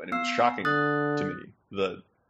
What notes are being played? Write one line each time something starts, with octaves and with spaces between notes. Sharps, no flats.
B3 E6 C7
D3 D#6 F#6 A6